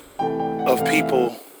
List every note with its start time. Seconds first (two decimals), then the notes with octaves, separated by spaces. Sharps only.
0.19 C3 E3 A3 G5
0.39 G5
0.59 F#5
0.79 C3 E3 A3 F5
0.99 E5